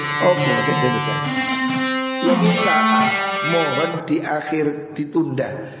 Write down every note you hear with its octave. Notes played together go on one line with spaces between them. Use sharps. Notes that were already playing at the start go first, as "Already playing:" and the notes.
Already playing: D3
D3
C4
C4
C4
C4
F3
G3
A3
G3